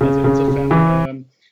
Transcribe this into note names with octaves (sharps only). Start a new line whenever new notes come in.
C#3
C#3
C#3
E3